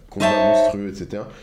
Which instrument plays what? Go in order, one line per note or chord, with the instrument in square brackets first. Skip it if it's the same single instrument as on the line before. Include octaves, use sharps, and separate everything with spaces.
[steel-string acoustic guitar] D#4 C5 C#5 E5 F#5 A5